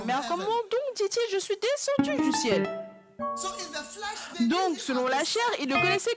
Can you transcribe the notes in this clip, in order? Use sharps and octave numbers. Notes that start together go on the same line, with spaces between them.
C#4
D#4
A5
G3
E5
A#3 D5 G5 C#6
C#3 A3 F4 F5 D#6 D#7